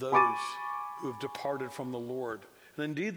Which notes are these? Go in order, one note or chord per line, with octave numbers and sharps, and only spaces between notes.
G#5 B5 C#6 D6 A6 D#7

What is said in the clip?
those who have departed from the Lord. And indeed,